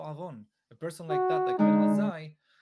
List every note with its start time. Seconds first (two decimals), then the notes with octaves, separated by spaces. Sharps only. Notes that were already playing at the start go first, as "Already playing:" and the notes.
1.10 F#4
1.59 D3 G#3 D#4